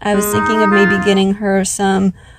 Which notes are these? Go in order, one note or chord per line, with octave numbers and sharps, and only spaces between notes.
G#3
D#4
D#4
F4